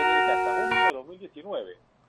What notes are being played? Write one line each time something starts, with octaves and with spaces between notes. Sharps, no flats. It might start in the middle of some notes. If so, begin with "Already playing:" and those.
Already playing: F#4 A#4
F#4 A#4